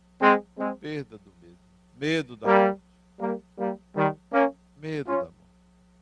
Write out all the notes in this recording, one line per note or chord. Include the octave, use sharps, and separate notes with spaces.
G#3 C4
G#3 C4
G3 A#3
G3 A#3
G3 A#3
D#3 G3
A#3 C#4
C#4 F4